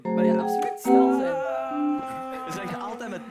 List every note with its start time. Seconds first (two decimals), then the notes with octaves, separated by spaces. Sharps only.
0.05 F#3 A3 F#4 G#4 C5 A#5
0.39 G#4 F#5 G5
0.85 A#3 C4 G4 B4 F#5
1.20 C5
1.45 E5
1.71 D4